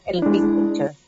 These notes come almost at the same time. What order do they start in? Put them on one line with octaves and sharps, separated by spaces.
E4 D4 G#3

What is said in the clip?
el big picture,